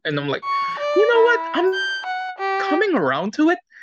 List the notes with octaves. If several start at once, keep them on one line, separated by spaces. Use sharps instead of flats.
C#6
D5
E4
G6
F#5
G4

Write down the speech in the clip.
And I'm like, you know what? I'm coming around to it.